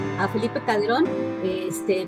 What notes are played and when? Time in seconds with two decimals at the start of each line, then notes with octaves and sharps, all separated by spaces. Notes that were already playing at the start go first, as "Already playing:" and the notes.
Already playing: A1 G2 D3 G3
1.05 A2 E3 G3 C4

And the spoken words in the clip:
a Felipe Calderón, este,